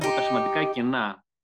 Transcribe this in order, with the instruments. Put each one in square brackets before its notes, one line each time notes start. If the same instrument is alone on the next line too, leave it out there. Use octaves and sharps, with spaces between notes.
[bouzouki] D#4 G4